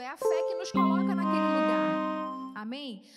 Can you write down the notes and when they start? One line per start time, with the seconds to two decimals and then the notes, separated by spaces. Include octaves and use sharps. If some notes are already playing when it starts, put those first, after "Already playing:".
0.22 A4 C5
0.74 G3 C4 C6
1.24 D#4